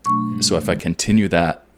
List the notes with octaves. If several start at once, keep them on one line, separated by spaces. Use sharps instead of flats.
B2 F#3 A3 D4 C#6
D#3 G#3